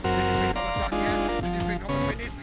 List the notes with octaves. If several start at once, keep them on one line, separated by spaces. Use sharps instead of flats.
F#2 C4 F#4 A#4 F6
D5 F5 A#5 C6
G#3 D4 D#4 F4
D4 F4 A#4
F3
C#3 B3 C#4